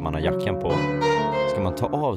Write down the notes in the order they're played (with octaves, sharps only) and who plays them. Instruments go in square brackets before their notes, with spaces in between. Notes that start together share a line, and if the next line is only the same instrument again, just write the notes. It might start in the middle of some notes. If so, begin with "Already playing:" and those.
Already playing: [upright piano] C#3
F#3
[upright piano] D2 [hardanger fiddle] B4
[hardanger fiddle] A#4
[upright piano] A3
[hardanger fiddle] C5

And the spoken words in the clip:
man har jackan på, ska man ta av